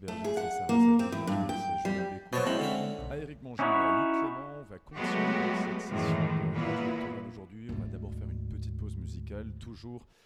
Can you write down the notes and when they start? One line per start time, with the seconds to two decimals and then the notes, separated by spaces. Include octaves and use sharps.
0.08 A3
0.24 G#4
0.37 F#5
0.69 A#3
0.99 C4
1.12 E2
1.27 G2
1.49 G5
1.85 G3
2.33 B2 F#3 C5 C#5 A5
2.47 G#3 C4 C#4 E4
2.59 D3 C#4 E5
2.98 B1
3.59 C#4 D#4 E4 F#4 C#5
4.96 F#3 G#3 A3 B3 F#4 G4
5.90 F#2 A2 D#3 E3 G#3
6.54 A#2 A#3 B3 E4 B4
7.69 D2 G#2